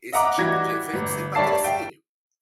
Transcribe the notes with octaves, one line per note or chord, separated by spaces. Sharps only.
D#5 E5 F#5 A#5 D6
E3 G3 F#4 G#6 A#6
G1
G3 C#5 D5 E5 A5 C7
E5 G5